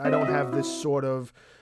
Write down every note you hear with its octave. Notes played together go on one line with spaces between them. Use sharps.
C4 D#5
E5
D#5
F#4
E4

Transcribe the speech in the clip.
I don't have this sort of